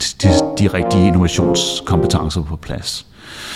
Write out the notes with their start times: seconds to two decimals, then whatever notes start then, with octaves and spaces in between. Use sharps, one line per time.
0.22 G2 D#3 C#4
0.78 A#2 F3 F4
1.34 F2 C#3 F3
1.90 A#2 F3 G4